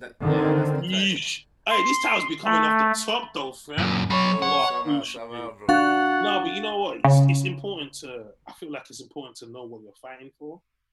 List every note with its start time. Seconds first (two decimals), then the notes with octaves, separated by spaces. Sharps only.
0.20 D3 D#3 C4
1.70 C6
2.45 A3
3.78 F#2 A#2
4.10 F#3 C#5 B5
4.42 C#5 F#5
5.69 D4 F#4 F5 F#5 A6
7.04 C#3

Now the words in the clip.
That's the, that, yeah, that's the. Hey, this tile's be coming off the top though, fam. Bro, somehow, somehow, bro. No, but you know what? It's, it's important to. I feel like it's important to know what you're fighting for.